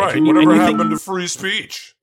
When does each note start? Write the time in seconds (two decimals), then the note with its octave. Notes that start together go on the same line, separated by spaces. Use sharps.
0.14 D#4
0.45 A3
0.74 E6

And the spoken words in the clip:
right, and you, whatever and you happened think to free speech?